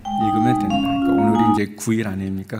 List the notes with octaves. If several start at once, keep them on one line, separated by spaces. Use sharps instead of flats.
G#3 G5
D#4
D#4
G#3
C#4 F5
C#4
F4
A#3
D#4 G#5